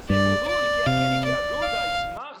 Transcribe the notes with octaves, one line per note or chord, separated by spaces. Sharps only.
G2 D5
D5
C3 F5
D5
F5